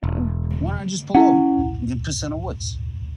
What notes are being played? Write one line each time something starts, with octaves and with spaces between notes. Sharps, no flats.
E1
C#4 E4 F#5